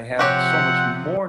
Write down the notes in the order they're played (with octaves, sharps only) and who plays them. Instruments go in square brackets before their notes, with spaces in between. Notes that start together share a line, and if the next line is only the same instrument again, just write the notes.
[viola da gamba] C3 F3 [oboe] C4 [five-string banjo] F#4 G4 C#5 [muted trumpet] F#5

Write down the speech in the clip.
have so much more